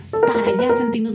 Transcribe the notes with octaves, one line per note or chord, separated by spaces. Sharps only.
A4
A#4
A#4
A#4
B4
A#4